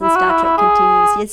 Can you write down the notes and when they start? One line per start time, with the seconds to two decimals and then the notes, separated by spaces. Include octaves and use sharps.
0.02 E4
0.16 F#4
0.30 E4
0.44 E4
0.58 G#4